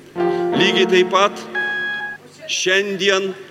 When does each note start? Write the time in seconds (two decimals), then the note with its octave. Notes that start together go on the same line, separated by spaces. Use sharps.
0.16 F3 F4 G4
0.52 F#3 A3 A#3
1.55 G#5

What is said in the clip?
Lygiai taip pat šiandien